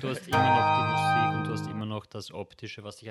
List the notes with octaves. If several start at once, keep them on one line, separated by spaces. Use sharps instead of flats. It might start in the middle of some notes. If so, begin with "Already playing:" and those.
G#2 D#3 G5 D#6 G6